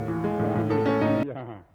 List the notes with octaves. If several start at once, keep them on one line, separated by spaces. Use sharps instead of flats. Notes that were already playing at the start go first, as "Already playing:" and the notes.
Already playing: D#2 A2
E3
G#3
A2
A2
A2 A4
A3 C#4
A2 D#4